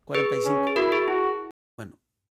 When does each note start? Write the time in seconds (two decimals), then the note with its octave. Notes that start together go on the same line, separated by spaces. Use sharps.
0.14 G#4 B4
0.45 C#4
0.67 G#4
0.76 E4 F#4 A#4
0.92 G#4
1.08 E4 F#4